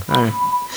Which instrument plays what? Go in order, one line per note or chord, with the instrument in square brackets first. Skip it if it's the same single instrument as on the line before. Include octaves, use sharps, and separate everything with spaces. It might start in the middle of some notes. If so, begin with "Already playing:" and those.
[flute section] B5